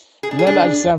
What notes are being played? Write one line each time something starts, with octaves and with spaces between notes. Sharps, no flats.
G#4
D4
G#4
D4